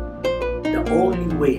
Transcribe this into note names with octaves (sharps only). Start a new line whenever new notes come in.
C5
B4
D#4
A#3
F3
E2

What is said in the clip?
the only way